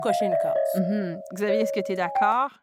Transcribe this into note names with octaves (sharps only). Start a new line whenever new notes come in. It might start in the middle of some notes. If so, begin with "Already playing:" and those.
Already playing: E5 F#5
D#5 F5
D#5
D5 E5
E5
C#5 D#5
C#5 D#5
G#5
G5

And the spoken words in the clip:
cocher une case. Mhm. Xavier, est-ce que tu es d'accord?